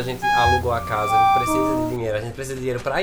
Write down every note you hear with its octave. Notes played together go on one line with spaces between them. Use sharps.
G#5
D6
G5
D#4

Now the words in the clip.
gente alugou a casa, a gente precisa de dinheiro, a gente precisa de dinheiro para